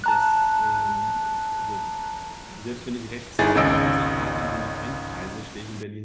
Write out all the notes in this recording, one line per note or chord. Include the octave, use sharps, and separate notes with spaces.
A5 A#5 F#6
G1 D#4 E4 G#4 A6
G#1 C#2 C#4 D#5 E6 D7